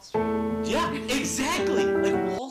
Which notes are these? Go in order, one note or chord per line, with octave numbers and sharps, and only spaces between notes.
E2 A3 A4
E2
E2
E2
G2 G3 G4
G3 G4
G2 E4
F#3 F#4